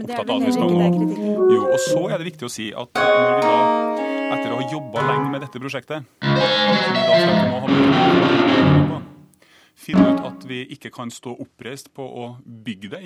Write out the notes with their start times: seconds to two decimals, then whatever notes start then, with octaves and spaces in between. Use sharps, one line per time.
0.25 C4
0.42 B3
0.58 F3
0.95 D#4
1.15 G#3
1.36 F#4
1.62 C5
1.88 D#3
2.95 C4 G#4 C#5 D#5 F#5
3.42 A#3 D#4
3.98 C#4
4.96 D3 G#3 B3
6.23 C#2
6.36 C5 G#5
6.68 F#3 G#3
6.96 E5
7.13 F3
7.28 G#2
7.68 G#3 A3 C#4 F#4 G#4
7.91 F3 B3 F#4 F#5 G5
8.04 C#4 F4 F#4 A4
8.22 C#4 D4 F4 G4 D5
8.48 C4 C#4 D#4 F#4 G#4
8.61 F#2 D3
9.94 F#3 G#3 C#4